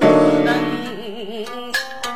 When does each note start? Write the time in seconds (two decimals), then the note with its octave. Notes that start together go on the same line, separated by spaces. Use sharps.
0.01 D3 F#3 A3 A#3 D4 D#4